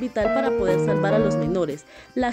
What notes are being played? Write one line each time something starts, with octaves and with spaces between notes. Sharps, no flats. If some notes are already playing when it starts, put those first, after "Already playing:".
A#3 E5
A#4
D#3 A#4
B4
A#3 C#5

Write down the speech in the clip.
vital para poder salvar a los menores. La